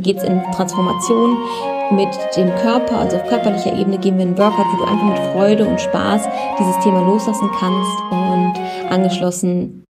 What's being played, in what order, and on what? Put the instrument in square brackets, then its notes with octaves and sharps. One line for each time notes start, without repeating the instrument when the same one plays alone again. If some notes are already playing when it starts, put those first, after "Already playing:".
[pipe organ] F3 F4 [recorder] C#5
[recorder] F5
F#5
A#5
C6
[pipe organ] F#3 F#4 [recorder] C#6
[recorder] C6
[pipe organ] A#3 A#4 [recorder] A#5
[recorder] A#5
[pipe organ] C#4 C#5 [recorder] G#5
[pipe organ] C4 C5
[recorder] D#5
D#5
[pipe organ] A#3 A#4 [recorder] C#5
[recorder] D#5
F5
[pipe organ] F#3 F#4 [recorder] D#5
[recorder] D#5
[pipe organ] F3 F4 [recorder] F5
[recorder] F#5
[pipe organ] F3 F4
F#3 F#4
[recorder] C6
[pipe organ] F3 F4 [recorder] A#5
[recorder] C6
G#5
[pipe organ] C#3 C#4 [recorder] D#5
[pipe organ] D#3 D#4 [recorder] C#5
[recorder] C#5
[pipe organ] A#3 A#4 [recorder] D#5
[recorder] C#5
[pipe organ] C#4 C#5 [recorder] D#5
[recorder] F5
[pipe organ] C4 C5 [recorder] F#5
[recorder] G#5
[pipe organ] C#4 C#5 [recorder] A#5
[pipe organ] C4 C5
[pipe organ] A#3 A#4 [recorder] C#6
[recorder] C#6
[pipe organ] G#3 G#4 [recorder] C6
[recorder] G#5
[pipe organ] F#3 F#4 [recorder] F#5
[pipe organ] F3 F4 [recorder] F5